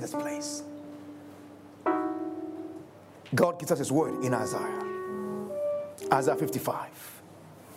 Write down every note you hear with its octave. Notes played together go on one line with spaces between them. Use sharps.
D4
D#4 E4 F#4 E5
F3 B3 C4 F#4
G#3 F4
B2 G#3
D5
A3 D#4 G4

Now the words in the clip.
this place? God gives us His word in Isaiah. Isaiah 55.